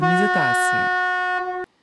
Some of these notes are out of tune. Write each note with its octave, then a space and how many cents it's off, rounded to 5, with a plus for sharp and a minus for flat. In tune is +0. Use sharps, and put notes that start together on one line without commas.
F#4 -25